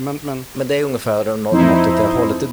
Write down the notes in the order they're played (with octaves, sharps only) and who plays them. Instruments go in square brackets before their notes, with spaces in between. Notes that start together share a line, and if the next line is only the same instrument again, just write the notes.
[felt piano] F2 [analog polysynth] D#4 E4 C5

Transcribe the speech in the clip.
Men, men... men det är ungefär något åt det hållet.